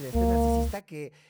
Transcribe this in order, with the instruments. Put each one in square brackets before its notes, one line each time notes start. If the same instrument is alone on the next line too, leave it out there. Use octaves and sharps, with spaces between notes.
[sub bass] C#2 [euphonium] A#3